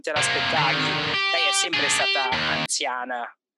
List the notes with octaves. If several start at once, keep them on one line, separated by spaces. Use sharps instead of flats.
C3 A#3
D3 D#3
G4
D4 G#4
G4
D#2